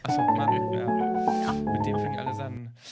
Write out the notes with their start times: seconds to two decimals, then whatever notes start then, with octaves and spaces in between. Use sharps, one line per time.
0.08 D4 F#5
0.19 G#5
0.28 A2 A5
0.38 G#5
0.48 F#3 A5
0.68 F#3
0.87 A3 G#5
1.00 F#5
1.08 F#3
1.14 F#5
1.27 A3 G5
1.47 D2
1.67 G#2 G#5
1.80 A5
1.87 G#3
1.93 G#5
2.06 G#3 G#5
2.26 G#2 A5